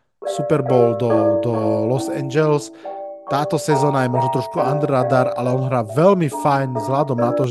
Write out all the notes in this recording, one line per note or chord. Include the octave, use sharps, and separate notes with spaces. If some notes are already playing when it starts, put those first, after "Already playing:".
G4 A#4 D5 F5
G4 A#4 D5 F5
E4 A4 D5 F5 C#6
E4 A4 D5 F5 C#6
C#4 E4 A4 E5 G5
C#4 E4 A4 E5 G5
G4 D5 G5 C#6
G4 D5 G5 C#6
A4 E5 G5 A#5
A4 E5 G5 A#5
C#4 G4 D5 F5
C#4 G4 D5 F5
G4 C#5 E5 G5
G4 C#5 E5 G5
D4 A4 E5 A#5
D4 A4 E5 A#5
D4 F4 A#4 D5